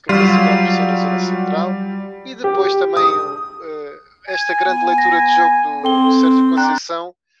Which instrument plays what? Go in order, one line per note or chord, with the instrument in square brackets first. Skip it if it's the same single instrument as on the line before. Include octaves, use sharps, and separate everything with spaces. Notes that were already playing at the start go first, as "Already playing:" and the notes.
[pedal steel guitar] F#3 F4 [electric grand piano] G3
[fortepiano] G4
D#6
[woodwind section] G#5
[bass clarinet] B3
[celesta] A#6
[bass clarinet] C4 [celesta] A4 G5 G7
[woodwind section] D4 [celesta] G5 A#5 F#6